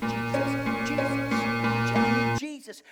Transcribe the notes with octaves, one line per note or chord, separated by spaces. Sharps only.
A#2
C#4
A#2
C#4
A#2
A#2
A#2